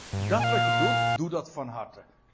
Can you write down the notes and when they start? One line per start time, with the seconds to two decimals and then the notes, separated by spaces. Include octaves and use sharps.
0.13 G2
0.25 G#2
0.39 A#2 F5 G#5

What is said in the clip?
dat wat je doet, doe dat van harte.